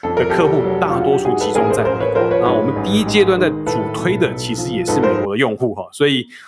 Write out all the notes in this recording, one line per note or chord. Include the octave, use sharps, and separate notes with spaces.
F2 A4
A#4
F1 G4 A4
F#3
F4
D3
F#4
G4
G#2 F#4 G#4
A4 B4
A1 G#4 A#4
A#4 C5
A1 A#4 C5
B4 C#5
F3 A#4 C5
B4 C#5
G#2 B4 C#5
A1
G#3
D#3
A2 A4 B4
B1
B1
F3
G#2 A4 B4
A#4 C5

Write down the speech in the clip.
的客户大多数集中在美国啊，我们第一阶段在主推的其实也是美国的用户哈，所以